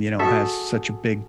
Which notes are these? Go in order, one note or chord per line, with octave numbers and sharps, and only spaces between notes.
F#4 G#4 A4 E5